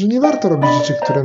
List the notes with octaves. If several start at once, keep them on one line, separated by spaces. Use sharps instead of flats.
D#5 G5
D4 D5 D#5 B5
D5
C5 D5 D#5 A#5